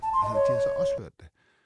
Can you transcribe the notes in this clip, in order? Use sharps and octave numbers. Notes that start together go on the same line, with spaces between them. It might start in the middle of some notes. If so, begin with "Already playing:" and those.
A5
C6
D#5
C#5